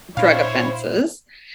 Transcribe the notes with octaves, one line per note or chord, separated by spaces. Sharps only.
A#2 D4 E4 C5 C#5 F5